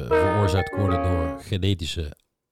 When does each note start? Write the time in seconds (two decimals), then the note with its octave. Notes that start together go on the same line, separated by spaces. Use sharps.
0.11 D#4 A#4
0.26 D#5 G5
0.42 A#4
0.57 D#5 G5
0.73 C#4 F#4
0.88 A4 C#5 F5 G#5